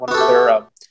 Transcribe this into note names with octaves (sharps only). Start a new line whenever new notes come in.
A3 B3 F#4 G4 A4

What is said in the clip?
one of their um,